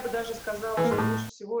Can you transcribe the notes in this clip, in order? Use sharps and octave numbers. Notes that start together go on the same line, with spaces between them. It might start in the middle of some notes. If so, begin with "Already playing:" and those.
E3
A#3
G#2
A2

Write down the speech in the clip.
бы даже сказала, что лучше всего